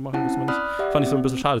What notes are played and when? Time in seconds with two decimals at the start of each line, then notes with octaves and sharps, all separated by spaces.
0.13 C4 C#4 E4 F#5 A5
0.48 D5 B5 D#6 F6 F#6
0.79 G4 D5 E5 F#5
1.06 C4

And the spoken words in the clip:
machen, wissen wir nicht. Fand ich so ein bisschen schade.